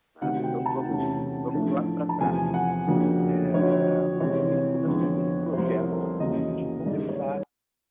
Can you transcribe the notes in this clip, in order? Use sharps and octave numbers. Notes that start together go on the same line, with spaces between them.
D2 C3 D#3 F#3 F#5
G5
A5
E2 C3 E3 A3 C#4
A2 F3 A3 D4
A5
E2 C3 F3 A3 G#5
F#5
F2 C#3 F#3 A#3 D4
F2 D3 F#3 C#5
C3 E3 G#3 C4 C#5
F2 D3 F3 G#3 B3
C2 C3 F3 C5
A#4
A4
A#4
E2 C#3 F#3 A#3 C#4 D#5
G2 D#3 G#3 D5
C#5